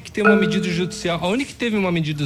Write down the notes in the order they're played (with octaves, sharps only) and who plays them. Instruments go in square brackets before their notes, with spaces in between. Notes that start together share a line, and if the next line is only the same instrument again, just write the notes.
[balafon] G#3 A4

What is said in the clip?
que ter uma medida judicial. A única que teve uma medida